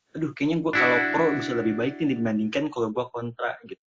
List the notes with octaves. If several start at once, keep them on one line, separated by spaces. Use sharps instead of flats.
D4 E4 F#4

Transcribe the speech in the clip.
aduh kayaknya gue kalau pro bisa lebih baik nih dibandingkan kalau gue kontra gitu.